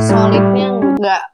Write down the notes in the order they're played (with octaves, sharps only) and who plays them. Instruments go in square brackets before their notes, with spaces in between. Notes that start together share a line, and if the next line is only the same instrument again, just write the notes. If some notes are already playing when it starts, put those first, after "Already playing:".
Already playing: [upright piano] A2
G3
G3
G3
C#4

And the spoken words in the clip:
solidnya nggak